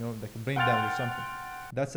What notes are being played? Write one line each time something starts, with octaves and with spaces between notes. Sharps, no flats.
F#5 G5 C6 F6 A6 F7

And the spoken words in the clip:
know, like a brain damage or something. That's